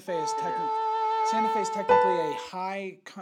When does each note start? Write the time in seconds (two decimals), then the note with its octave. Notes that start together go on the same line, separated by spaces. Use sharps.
0.11 A4
1.89 B4 A5